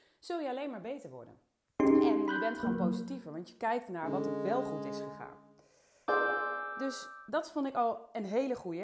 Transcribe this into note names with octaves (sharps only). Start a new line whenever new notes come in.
C#4 D#4 G4 G#4 C6
B5 F#6 G6
F#3 A#3
D3 G#3 C#4
G#4 D5 C6 D6 E6 G6